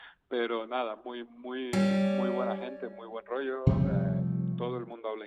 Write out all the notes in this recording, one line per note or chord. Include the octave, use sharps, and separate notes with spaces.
G3 C#4
C3 F3 G3 A3